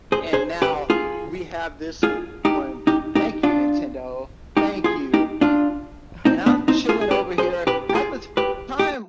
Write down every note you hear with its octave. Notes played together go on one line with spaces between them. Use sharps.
G#4 C5
G#4 C5
G4 B4
F4 G#4
F4 G#4
D#4 G4
D#4 G4
D#4 G4
D4 F4
D#4 G4
F4 G#4
D#4 G4
D4 F4
C4 D#4
B3 D4
C4 D#4
F4 G#4
G#4
G4 B4
G#4 C5
G4 B4
G4
F4 G#4
G4 B4
G4